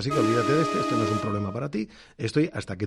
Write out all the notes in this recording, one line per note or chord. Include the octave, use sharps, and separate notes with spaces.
D4 E4 G#4 D#5